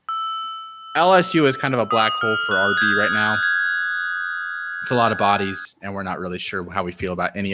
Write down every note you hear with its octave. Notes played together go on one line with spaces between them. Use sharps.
E6
D#6
F6
F#6
G#6
G6
F#6
G#6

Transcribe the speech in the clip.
LSU is kind of a black hole for RB right now. It's a lot of bodies, and we're not really sure how we feel about any